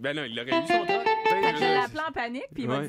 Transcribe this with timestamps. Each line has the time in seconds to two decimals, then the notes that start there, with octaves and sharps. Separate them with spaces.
0.52 E4
0.70 F4
0.89 G4
1.06 A4
1.26 A4
1.43 A4
1.62 G4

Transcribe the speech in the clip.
Ben non, il aurait eu son truc. Fait que je l'ai appelé en panique, puis il m'a Ouais.